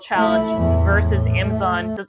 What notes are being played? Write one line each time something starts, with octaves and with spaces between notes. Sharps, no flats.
A3 E4
E2 A2
A2
A3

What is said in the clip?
challenge versus Amazon. Does